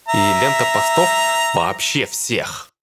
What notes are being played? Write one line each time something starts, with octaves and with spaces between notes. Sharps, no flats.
E5 A#5